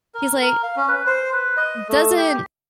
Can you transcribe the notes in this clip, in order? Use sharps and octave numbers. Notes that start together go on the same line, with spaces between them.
A#4
A#4
F5
C#4
B4
C5
B4
D#5
A3
G4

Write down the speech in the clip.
he's like, doesn't